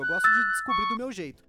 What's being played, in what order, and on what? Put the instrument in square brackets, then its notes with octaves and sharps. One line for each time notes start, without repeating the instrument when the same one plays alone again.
[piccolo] F#6
[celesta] E6 A6
[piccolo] C#6